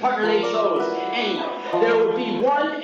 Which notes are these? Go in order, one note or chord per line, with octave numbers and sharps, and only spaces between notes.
F3 A#4
A#4 D5
E4 F#4 B4
B5
F3